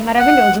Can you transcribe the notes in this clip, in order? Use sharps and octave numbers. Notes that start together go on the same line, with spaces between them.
F#5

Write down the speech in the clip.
maravilhoso,